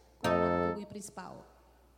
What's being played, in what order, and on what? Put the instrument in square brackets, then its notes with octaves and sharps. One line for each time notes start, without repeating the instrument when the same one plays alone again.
[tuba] F2 [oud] D#4 [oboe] A4